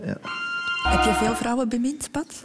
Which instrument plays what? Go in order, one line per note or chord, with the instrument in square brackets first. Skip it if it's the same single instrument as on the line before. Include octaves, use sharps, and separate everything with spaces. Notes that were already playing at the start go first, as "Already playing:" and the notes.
[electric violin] C6 F6
[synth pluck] C2 [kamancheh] D#4 F4 [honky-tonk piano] F#5